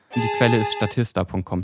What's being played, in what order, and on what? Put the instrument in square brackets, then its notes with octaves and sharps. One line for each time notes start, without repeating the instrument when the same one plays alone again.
[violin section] G#4 A5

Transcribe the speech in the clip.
Und die Quelle ist statista.com.